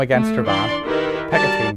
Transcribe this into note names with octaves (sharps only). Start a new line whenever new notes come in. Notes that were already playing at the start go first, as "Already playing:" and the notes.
A3
E3 D4 D5 C6
D#3 E4 G4 A#4 B4
G3 F#4 A#4 D5 A5